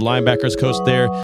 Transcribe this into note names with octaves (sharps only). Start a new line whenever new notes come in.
E4 G#4 C5 C#5
F#3 B4 E5 F#5 C#6 D#6